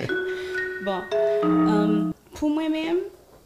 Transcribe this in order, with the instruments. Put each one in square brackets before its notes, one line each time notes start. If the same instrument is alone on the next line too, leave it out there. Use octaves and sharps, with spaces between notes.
[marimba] F#4
F#6 A#6
G#4 E5
F3 D#4